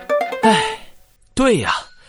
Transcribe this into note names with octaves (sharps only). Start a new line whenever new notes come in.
D5
F5
C5
A4